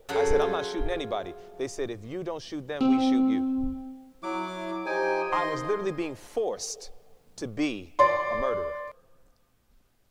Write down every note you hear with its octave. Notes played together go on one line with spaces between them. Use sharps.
F#2 G#4 A4 F#5 G5
F4
C4
F#3 E4 D6
F3 D#4 G4 C5 G5 G#5
D#3 D#4 D#5 C6
D5 C6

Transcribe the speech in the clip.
I said, I'm not shooting anybody. They said, If you don't shoot them, we shoot you. I was literally being forced to be a murderer.